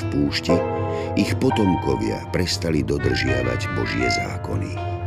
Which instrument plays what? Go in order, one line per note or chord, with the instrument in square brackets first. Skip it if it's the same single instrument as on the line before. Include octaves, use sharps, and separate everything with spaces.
[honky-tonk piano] G#4 A#4 C5 E5
G5 A#5
[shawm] F#4
G5
D#5
D4
D4
E4
F5